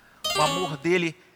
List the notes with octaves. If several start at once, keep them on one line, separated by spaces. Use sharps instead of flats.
D#5
F5
G4
D4
C#4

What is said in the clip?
o amor dele